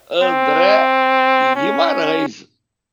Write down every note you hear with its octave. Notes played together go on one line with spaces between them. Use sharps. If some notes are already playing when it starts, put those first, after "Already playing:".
C4
C#4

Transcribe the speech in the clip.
André e Guimarães.